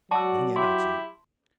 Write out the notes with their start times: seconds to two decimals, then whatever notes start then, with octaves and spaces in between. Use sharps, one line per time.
0.11 F#3 F#4 D5 A5 E6
0.56 E4 G4 C6